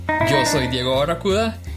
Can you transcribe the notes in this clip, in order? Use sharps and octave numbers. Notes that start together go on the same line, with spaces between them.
D#4
E4
D#4
D4